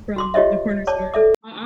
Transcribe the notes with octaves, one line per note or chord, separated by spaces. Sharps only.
F#4 C6 D6
F4 G4 C#5 D#5 E5
C#5 D5 A5 D6
A4 D5 E5 D6